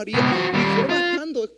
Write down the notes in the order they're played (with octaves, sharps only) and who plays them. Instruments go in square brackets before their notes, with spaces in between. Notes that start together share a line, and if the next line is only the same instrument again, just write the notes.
[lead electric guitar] C#2 B2
F3 F#4
D#2 G3
F4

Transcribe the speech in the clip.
haría. Y fue bajando,